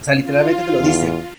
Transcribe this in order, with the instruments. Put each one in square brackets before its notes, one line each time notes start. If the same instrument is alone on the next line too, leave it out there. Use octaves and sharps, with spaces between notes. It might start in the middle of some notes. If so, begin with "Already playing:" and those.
[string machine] F4
[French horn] E2